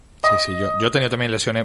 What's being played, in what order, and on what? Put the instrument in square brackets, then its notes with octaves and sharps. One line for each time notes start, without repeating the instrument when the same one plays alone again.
[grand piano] D#5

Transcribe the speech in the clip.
Sí, sí, yo, yo he tenido también lesiones.